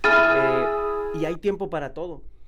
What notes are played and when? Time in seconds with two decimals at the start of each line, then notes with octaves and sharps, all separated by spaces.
0.04 E4 G#4 F6 A6 D#7